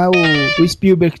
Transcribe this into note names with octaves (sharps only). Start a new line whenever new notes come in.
D#5
A#4
D5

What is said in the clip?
é o, o Spielberg